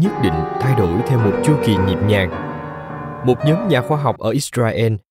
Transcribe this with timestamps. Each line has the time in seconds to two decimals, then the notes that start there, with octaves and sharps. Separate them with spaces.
0.05 D#2 D3 F3 G#4
0.15 G4
0.24 F#4
0.33 G4
0.54 G4
0.62 D#2 D3 F3 G#4
0.81 G#4
0.99 A#4
1.18 F#1 E2 B2 G3 B4
1.33 A#4
1.47 A#4
1.61 A#4
1.75 F#1 E2 B2 G3 B4
2.32 E1 D#2 D3 C#5
2.89 E1 D#2 D3
3.40 D#5
3.45 C#2 C#3 F#3 D5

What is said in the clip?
nhất định thay đổi theo một chu kỳ nhịp nhàng. Một nhóm nhà khoa học ở Israel